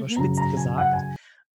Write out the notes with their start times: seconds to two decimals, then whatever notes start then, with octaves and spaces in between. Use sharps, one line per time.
0.16 F#2 C#3 F#3 A#5
0.37 A#5
0.57 G#5
0.78 F#5
0.93 G#5